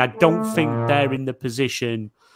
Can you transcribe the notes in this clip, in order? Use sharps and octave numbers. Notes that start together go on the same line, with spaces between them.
A3
A#2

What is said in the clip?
I don't think they're in the position